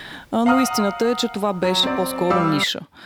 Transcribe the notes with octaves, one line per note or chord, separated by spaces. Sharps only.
F5 F#5 A#5 D#6 F6
F#3
C4 D5
G3 F5 D6 E6